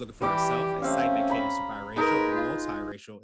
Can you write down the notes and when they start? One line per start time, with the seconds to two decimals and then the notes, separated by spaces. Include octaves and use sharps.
0.22 E3 G3 G4 D6
0.82 A3 C4 C#4 F5
1.30 A#5 B5
1.96 G#3 D#4 A#4 B4
2.36 F4